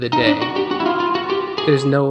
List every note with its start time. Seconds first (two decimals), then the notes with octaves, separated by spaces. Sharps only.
0.13 D#4
0.27 D4
0.42 F#4
0.56 G4
0.71 F#4
0.80 E4
0.86 F4
1.00 F4
1.15 F#4
1.30 G4
1.58 G#4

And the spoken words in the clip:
the day there's no